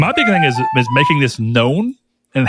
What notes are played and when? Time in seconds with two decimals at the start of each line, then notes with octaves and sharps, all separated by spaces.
0.13 F5
0.34 G5
0.55 A5
0.87 B5